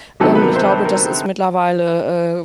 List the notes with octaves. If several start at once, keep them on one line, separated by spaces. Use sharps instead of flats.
D2 C3 D#3 F#3 B3 A4
B4
A#4
C5
B4
A#4